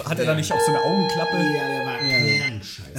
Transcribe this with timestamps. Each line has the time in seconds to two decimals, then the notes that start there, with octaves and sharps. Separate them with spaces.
0.51 A#4 G#5 A5
1.99 C7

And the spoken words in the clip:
Hat er da nicht auch so eine Augenklappe? Ja, der war Ja. krank scheiße.